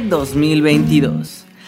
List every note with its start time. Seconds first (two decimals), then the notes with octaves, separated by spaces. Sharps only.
0.13 G#4
0.71 D#3 G#3 A#3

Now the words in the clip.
2022.